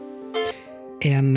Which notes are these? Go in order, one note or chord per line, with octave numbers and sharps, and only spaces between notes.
F4 A4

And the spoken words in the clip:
En